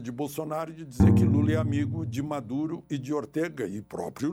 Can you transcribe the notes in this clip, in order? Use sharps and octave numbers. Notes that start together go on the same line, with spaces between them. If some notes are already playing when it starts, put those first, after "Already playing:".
G2 A#2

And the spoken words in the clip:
de Bolsonaro de dizer que Lula é amigo de Maduro e de Ortega, e próprio